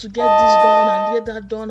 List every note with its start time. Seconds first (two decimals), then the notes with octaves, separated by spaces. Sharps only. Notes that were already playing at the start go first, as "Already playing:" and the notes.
0.20 D#5 A5